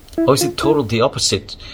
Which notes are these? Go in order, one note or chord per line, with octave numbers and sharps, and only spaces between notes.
E4
F4
E4